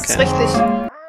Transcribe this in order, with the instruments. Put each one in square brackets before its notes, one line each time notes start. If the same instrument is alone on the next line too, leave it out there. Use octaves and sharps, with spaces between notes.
[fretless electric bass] G1 F2 [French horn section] G#2 F#3 C4
[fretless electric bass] G#3 [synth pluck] A#3 [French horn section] F4 C#5